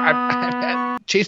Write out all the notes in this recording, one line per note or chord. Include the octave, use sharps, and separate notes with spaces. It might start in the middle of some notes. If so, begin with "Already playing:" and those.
Already playing: B3 D#6
C#6